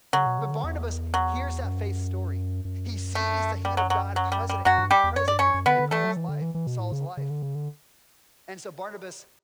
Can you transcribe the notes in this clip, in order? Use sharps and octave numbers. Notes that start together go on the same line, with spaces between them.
C#3 F#3
B2
C#3
D3
E2
F#3
F#2
F#2
A3
G3
F#3
F#3
F#3
G3
G3
F#2 F#3 F#4
G2
G3 G4
E2
F#2 C#5
G2 D5
F#2 C#4 C#5
F#2
D3 B3 B4
D3
E3 A3 A4
F#3
E3
D3
E3
E3
B2
A2
C#3
C#3
D3
C#3
D3